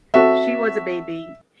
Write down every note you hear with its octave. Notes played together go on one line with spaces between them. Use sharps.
C4 F#4 A4 E5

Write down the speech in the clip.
she was a baby